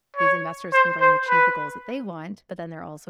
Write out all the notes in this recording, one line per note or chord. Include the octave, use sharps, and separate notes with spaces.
C#5
C5
C5
B4